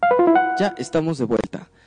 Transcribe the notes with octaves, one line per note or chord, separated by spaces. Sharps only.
F5
B4
F4
E4
F#5